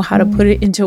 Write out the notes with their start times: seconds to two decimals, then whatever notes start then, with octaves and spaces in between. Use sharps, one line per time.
0.13 G#3
0.35 B1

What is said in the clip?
how to put it into